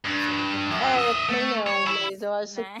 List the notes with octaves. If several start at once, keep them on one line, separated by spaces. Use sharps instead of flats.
G2
F#2
D#5 E5
A3
C#5
E4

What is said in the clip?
Você vê que eu não faço. é, eu também não, mas, mas eu acho né?